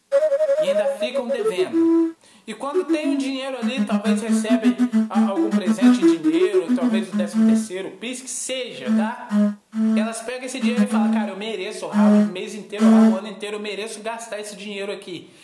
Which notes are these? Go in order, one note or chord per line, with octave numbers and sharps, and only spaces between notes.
C#5
D#5
C#5
D#5
C#5
D#5
C#5
D#5
C#5
D#5
C#5
C#5
G#4
A4
F#4
E4
F#4
E4
C#4
A3
G#3
G#3
G#3
A3
B3
B3
B3
A3
A3
E4
G#3
A3
B3
E4
D#4
E4
F#4
F#4
B3
B3
A3
G#3
A3
A3
G#3
A3
A3
G#3
A3
G#3
A3